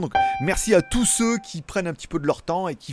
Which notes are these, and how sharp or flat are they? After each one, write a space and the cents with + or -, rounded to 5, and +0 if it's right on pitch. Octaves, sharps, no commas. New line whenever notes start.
G5 -10